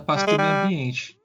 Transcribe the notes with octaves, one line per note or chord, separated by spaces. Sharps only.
G3
G#3
G3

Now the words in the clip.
pasta do meio ambiente.